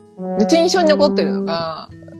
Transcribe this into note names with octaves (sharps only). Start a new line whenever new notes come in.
F#3
G3